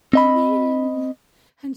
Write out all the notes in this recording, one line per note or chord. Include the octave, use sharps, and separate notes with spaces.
C4 D#5 B5